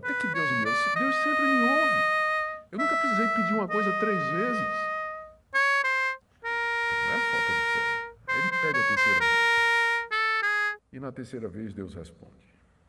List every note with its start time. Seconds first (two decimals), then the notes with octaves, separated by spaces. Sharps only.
0.04 B4
0.34 C#5
0.65 D5
0.96 D#5
2.79 E5
3.70 D#5
5.54 C#5
5.84 C5
6.45 A#4
8.28 C5
8.51 C5
8.74 C#5
8.97 C5
9.21 A#4
10.12 A4
10.42 G#4